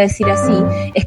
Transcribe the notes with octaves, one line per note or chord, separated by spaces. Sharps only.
G2 D5
F3 A3 C4
G2